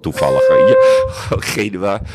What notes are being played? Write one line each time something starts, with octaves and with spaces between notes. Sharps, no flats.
C5